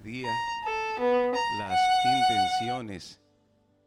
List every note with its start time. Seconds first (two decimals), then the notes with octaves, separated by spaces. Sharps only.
0.24 A#5
0.64 A4
1.00 B3
1.35 A#5
1.69 F#5